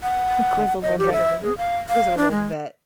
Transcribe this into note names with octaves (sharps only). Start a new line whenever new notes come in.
F#5
D#5
G4
E5
G#4
F5
F5
D4
G#3